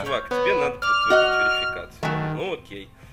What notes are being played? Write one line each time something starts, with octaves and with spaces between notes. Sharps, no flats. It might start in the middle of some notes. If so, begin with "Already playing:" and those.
C#4 C#5 G6
B3 C#5
D5 D6 F6
F#4 D#5 F#5
D#3 F#3 A3 G#5